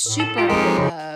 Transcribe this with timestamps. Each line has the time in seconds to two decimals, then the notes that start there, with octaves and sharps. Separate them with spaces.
0.06 A2 A#4
0.20 A4
0.38 D#4 F4 G4 A#5
0.50 F2 G#3 A#4
0.65 F3 A4 C#5
0.77 C#3 F#4